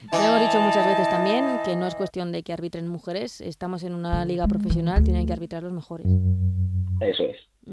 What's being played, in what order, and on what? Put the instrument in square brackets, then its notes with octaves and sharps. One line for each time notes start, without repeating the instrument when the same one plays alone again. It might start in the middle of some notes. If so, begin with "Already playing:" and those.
[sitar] E3 [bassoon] E4 [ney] D#5 [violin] A5
[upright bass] D3
G#3
E3
D2
[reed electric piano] F#2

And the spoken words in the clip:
Lo hemos dicho muchas veces también, que no es cuestión de que arbitren mujeres. Estamos en una liga profesional, tienen que arbitrar los mejores. Eso es.